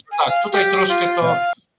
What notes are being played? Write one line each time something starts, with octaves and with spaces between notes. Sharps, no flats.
G#5
F5
G4
F4
F5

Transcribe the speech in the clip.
Tak, tutaj troszkę to, tak.